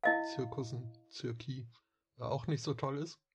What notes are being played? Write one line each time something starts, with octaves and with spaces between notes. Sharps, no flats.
E4 D#5 F5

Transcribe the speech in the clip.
Zirkussen, Zirki äh, auch nicht so toll ist.